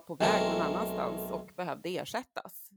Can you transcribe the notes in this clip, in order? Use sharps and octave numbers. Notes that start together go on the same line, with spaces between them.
B1 G#3 A3 C4 A#4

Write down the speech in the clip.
på väg någon annanstans och behövde ersättas.